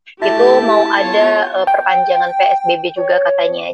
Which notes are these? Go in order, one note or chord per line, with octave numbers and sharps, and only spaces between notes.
A3 E4 F#4 G4 E5 A5
B3 F4 C#5
G5
C#5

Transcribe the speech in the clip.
itu mau ada uh, perpanjangan PSBB juga katanya.